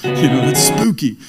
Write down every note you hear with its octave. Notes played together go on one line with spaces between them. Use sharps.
C#3 B3 F#4
F#4
D#4
F#4
D#3 F#3 C#4 G#4